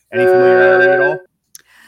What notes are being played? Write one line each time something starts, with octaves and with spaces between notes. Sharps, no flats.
F#4 C#5 G6